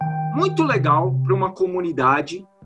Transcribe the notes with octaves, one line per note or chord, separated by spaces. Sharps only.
D#3 G5
D#3
C3
C3